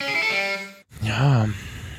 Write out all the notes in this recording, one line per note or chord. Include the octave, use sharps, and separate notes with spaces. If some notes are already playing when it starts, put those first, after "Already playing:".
C#4
G#4
E4
A4
G3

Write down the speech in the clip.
Ja,